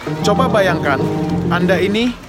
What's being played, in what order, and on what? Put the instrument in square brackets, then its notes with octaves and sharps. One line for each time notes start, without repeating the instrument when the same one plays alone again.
[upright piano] D#3
F2
F#1
F#3
D#3
G#2
D#3
F2
F1
F3
G#2